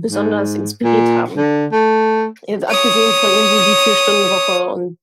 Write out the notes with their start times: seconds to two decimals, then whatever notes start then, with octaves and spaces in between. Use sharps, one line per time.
0.10 G#2
0.84 A#2
1.37 D3
1.72 A3
2.69 C#5 D#6